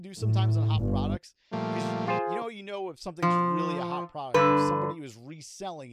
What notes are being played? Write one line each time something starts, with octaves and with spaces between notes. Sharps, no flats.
A2
G1
A#2 F3 G3 A3
F4 G#4 C5
F3
G2 D3 B4